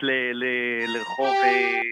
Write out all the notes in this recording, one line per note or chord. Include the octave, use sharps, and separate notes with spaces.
A#5
G4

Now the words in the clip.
ל, ל, לרחוב